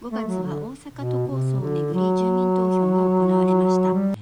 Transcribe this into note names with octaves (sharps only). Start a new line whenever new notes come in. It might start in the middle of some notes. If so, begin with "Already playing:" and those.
A3
F#3
D3
B2
C3
D3
F#3
G3